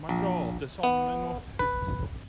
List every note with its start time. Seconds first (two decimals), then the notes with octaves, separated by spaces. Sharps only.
0.09 A#1
0.83 B3
1.59 B4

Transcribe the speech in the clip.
Man prater sammen. og Hvis